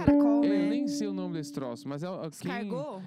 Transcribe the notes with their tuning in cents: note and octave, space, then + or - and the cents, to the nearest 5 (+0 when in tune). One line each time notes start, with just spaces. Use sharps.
D4 -30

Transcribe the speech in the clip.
caracol, eu, né? nem sei o nome desse troço, mas é. o- Quem,